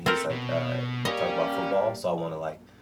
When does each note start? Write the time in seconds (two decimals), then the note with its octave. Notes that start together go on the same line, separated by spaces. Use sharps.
0.06 A3 C4 A#4
0.30 B2
1.05 G3 A#3 C#4 D#5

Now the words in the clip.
He's like, uh, talked about football. So I want to, like,